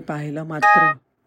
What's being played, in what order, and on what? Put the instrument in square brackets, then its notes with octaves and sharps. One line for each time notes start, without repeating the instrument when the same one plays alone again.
[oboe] D#5 [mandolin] G#5